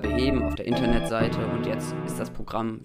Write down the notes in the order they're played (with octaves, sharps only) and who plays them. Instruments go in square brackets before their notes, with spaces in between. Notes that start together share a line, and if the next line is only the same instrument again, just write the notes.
[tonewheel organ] D2 D4 E5 [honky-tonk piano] A#6
[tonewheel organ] E3 D5 G#6 [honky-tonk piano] C4 G#5
[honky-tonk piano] F2 B2 [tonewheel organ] D#3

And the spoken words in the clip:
beheben auf der Internetseite und jetzt ist das Programm